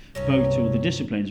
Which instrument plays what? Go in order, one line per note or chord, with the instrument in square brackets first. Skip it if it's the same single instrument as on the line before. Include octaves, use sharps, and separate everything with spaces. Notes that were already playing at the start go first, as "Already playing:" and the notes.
[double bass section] C2 G2 [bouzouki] F#3 C#4 C#5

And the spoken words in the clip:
both to other disciplines,